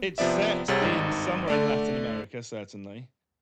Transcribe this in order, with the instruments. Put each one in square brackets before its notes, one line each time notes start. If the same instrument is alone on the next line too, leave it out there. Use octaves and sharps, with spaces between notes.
[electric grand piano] C3 F3 B3 D5 E5
C2 C3 G#4 C#5 A6
G#1 G2 D#4
D3 A3 D5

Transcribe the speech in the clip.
It's set in somewhere in Latin America, certainly,